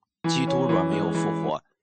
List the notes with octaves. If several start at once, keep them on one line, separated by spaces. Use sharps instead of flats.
E3
C#4
E3
G#3
E3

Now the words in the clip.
基督若没有复活，